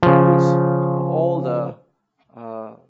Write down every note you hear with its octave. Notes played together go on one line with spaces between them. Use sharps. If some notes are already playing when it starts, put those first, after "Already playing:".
C#3 F3